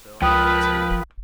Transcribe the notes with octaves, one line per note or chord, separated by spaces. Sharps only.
C#2 F3 A#4 B4 G5 D#6